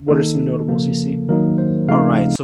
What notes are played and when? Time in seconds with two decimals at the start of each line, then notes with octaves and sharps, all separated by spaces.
0.08 D#3 A#3 D#4 A4
0.68 C#3 F3 A#3
1.29 D#3 F#3 A#3 D#4 A#4
1.58 C5
1.88 C#3 F3 A3 C4 D#4 F5